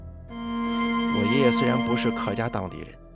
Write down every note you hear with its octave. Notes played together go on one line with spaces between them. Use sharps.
A#3 C6